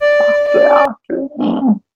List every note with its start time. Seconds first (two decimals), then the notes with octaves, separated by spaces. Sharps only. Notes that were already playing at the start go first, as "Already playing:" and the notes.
Already playing: D5
0.48 D5